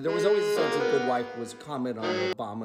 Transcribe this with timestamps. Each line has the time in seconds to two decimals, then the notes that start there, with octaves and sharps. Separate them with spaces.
0.08 G#3
0.56 D#3 F#3 A#3
0.80 B3
2.02 D#3 F#3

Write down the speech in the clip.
There was always a sense of Good Wife was a comment on the Obama